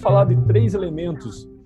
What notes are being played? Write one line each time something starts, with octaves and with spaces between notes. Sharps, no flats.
C3
B2
A2